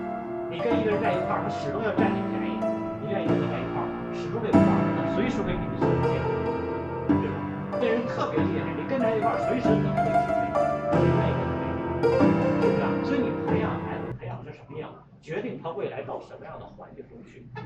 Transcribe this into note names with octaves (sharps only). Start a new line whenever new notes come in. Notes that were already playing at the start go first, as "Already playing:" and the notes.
Already playing: C2 A#2 E5 F5
D5
G1 G2 E3 E5
D5
F5
E5
A#1 A2 G3
E5
A#1 A#2 F3
A1 G2 E3 G3 E5
F1 E2 C3 F3 A4
A#4
A4
A#4
G1 G2 D3 G3
D5
C5
D5
G1 G2 E3
E5
F5
D5
E5
D2 D3 G3 E5
F5
E5
F5
E5
D5
E5
F1 E2 C3 F3
A#4
C5
A1 G2 E3 G3 D5
C5
A#4
G1 F2 E3 A4